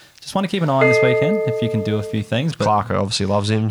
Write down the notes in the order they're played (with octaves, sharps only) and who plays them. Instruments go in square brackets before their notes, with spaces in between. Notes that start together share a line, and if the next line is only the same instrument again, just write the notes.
[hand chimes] A4 D#5 C7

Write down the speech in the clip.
just want to keep an eye on this weekend if you can do a few things. But Clarko obviously loves him.